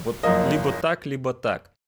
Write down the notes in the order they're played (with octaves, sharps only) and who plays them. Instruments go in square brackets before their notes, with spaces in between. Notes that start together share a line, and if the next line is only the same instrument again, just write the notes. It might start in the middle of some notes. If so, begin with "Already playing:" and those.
[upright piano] F#1 F#2 F3 A#3 D#5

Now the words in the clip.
Вот либо так, либо так.